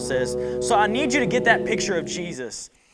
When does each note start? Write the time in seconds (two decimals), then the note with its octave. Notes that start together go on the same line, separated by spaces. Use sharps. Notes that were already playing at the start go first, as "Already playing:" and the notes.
Already playing: D2 B2 D3 G#3
1.25 D3 F3 G#3